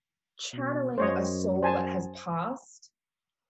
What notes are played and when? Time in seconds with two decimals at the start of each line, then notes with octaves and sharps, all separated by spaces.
0.53 B2
0.98 F#2 C5 C#5 D#5
1.63 C5 G#5 A5